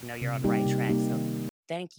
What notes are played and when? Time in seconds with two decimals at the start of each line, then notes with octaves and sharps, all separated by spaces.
0.22 C3
0.44 G3 A#3 D#4 G4
0.66 C3
0.89 G3 A#3 D#4 G4
1.13 D#3